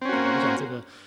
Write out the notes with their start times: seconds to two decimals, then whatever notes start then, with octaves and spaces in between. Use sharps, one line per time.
0.01 C4
0.05 C#4
0.09 F#4
0.13 A#3